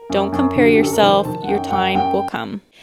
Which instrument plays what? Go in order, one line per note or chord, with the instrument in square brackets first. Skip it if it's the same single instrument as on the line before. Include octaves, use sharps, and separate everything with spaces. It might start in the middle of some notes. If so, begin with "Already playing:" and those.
Already playing: [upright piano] A#4
[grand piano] F#2
F#2
D3
[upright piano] F#4
G4
[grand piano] F#2 [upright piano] A4
[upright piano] A#4
[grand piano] D#3 [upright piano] C5
[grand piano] D#3 [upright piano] A5
[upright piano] F#5
[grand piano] F#2 [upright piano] G5
[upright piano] F#5
[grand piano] F#2 [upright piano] G5
[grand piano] F#2 [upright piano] G5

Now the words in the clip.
Don't compare yourself. Your time will come.